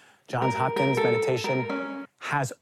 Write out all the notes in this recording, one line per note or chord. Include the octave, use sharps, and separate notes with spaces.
A#4
A#4
A4
A#4
C#4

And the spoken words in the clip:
Johns Hopkins meditation has